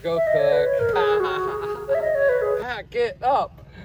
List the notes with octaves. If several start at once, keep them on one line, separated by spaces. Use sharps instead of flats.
E5
D#5
C#5
B4
C#5
A#4
G#4
F#4
G#4
G#4
C#5
E5
D#5
C#5
B4
G#4